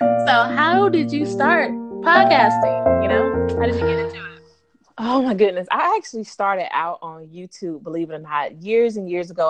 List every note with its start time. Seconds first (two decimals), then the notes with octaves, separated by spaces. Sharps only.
0.01 A#2 D5 F5
0.25 A#3
0.49 A#2
0.72 A#2
0.96 A#2
1.21 G3
1.43 A#3
1.68 A#3
1.91 G3
2.15 A#2 E5 G5
2.38 A#2 F5 A5
2.62 A#3 C5 E5
2.86 F2 C5 E5
3.10 A#3 A4 C5
3.33 F2 A#4
3.57 F2 A#4
3.81 E3 A#4